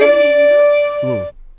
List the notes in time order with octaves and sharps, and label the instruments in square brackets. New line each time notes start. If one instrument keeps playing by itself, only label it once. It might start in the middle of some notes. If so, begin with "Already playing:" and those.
[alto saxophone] D5